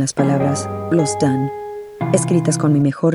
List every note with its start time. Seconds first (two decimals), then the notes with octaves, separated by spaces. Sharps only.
0.19 F3 G3 C4 C#4 G#4
0.40 G2 G4 G#4 D#5 G5
0.99 G#4
2.01 C3 E3 F4